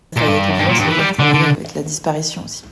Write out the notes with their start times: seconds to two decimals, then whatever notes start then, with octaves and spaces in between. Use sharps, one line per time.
0.17 A#2
0.28 G2
0.50 F#2
0.59 G2
0.68 A#2
0.79 G2
0.88 E3
0.99 G3
1.19 D3
1.34 D3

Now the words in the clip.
Travailler avec le vivant, ça veut dire travailler avec la disparition aussi.